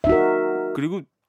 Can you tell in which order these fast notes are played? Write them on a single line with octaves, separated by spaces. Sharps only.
E5 D#4 F#4 A#4